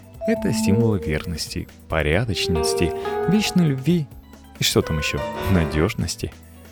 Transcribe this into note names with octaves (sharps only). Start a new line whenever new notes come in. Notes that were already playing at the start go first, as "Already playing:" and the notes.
E5
A3
A#4
G4
A#3
A#3 G#4 F#5
B4 C5 C6
A2 D#3 D5 A#5
C#3 E3 F3 F#4
E4 F4 G4 A4 D#5
F#3 D4 G4 D5